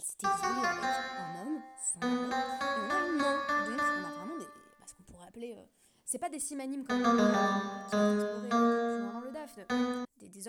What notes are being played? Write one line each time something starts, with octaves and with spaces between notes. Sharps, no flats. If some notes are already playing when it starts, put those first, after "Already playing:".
G4
F#4
F4
C4
B3
C4
C#4
D4
C#4
D4
D4
B3
A#3
G#3
G3
G#3
A#3
B3